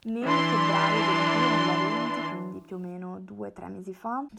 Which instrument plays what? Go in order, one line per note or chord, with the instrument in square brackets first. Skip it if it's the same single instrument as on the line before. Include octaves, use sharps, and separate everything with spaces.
[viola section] E3 D4 C6